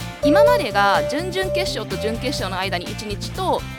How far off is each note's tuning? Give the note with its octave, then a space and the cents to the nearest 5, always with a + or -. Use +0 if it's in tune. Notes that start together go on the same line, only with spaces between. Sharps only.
D5 +5
D5 +0